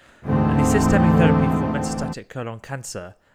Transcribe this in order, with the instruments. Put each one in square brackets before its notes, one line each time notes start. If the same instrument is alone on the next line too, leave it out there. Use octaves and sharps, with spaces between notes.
[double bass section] D2 G#2 D3 E3 A3 C4